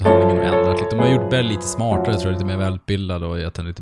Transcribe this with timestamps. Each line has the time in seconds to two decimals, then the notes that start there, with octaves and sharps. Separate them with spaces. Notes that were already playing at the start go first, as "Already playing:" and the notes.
0.05 F#2 F3 A4 C#5
0.52 A4 C#5
0.98 F#2 F3 G#4 B4
1.91 F#2 F3 F#4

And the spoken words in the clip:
handlingen och ändrat lite. De har gjort Bell lite smartare, tror jag, lite mer välutbildad och gett henne lite